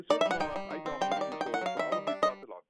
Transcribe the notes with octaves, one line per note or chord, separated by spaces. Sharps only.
D#4 D5
E5
G3
F#5
D#4 G5
G3
D#3
C4
G3 G5
F5
D#3 D5
D#3
G5
D#3
F#5
F#3 F5
D#3 E5
G3 D#5
D4 E5
G3 D#5